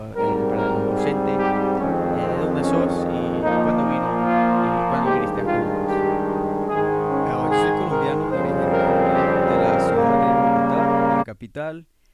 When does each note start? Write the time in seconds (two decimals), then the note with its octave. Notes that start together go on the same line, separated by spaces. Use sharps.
0.15 G#2 G3 C4 A#4
0.56 A#4
0.97 G#4
1.37 G4
1.78 F2 D#3 G#3 C4 C#4
2.19 C4
2.60 C#4
3.42 A#2 F3 A#3 D#4
3.82 D#4
4.22 F4
5.04 G2 D#3 G#3 G4
5.45 F4
5.86 G4
6.67 G#2 D#3 G#3 G#4
7.09 C#4
7.49 G#4
7.90 A#4
8.31 F2 C#3 G3 C4 C5
8.71 A#4
9.12 G4
9.53 A#4
9.93 C#3 G3 A#3
10.75 A#4